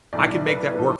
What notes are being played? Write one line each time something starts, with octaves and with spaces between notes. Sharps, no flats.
B1 A2 F#3 D5
B4
A2 F3 A4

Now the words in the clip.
I can make that work